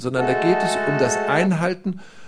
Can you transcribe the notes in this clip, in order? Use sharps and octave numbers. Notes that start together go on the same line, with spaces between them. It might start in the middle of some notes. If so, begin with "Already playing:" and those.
G#3 A3 F#4 A4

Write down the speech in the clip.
sondern da geht es um das Einhalten